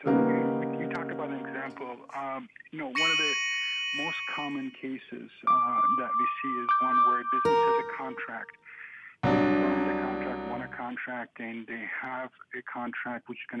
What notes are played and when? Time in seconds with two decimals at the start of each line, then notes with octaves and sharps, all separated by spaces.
0.05 C#3 G3 A#3 B3 C#4 D#4
2.95 C#6 A#6 C#7 D#7 F#7
5.47 D6
6.69 D6 G6
7.45 A#4
9.23 C2 F#3 D4